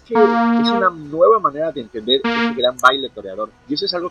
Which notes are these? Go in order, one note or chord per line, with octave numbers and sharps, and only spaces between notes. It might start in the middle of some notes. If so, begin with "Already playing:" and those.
A#3
A#3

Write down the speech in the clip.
que es una nueva manera de entender ese gran baile toreador, y eso es algo